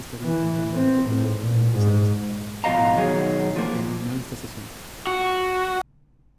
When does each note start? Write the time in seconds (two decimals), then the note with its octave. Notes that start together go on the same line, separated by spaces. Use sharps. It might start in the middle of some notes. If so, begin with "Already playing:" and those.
0.22 E3
0.75 C4
1.09 A2
1.37 A#2
1.72 G#2
2.64 B2 F3 E4 D#5 F5 A#5
2.96 B2 D#3 F#3 G#4
3.56 F3 A#3
5.07 F#4